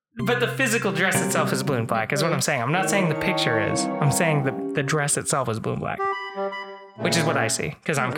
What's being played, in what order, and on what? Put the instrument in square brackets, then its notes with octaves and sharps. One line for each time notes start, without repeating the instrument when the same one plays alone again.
[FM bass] C3 [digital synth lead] C6
[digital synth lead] G3
[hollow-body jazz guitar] C3 A#3 D5 [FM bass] F#3
[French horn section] D#3 [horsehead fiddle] E4 C#5 [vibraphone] A4
[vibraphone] D#5 A5
[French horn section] D#3 E3 [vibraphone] G3 C4 F5
[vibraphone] C#4 G4
[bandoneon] G4
B5
G3
B5
[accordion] A#2 C#3 A3